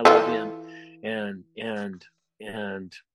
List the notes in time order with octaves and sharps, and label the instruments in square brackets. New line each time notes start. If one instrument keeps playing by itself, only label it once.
[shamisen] E3 F4 A4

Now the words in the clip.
love Him, and and and